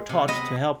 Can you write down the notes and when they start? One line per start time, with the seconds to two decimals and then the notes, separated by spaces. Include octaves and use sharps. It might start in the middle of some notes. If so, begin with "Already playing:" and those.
Already playing: G#3
0.09 C3
0.28 B3 D#5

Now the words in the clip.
taught to help